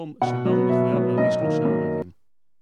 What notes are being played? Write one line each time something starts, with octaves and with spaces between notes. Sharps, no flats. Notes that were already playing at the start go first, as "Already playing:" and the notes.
B2 F#5
F#3 B3
B2 E5
F#3 B3
F#2 D#5
D#3 A#3
F#2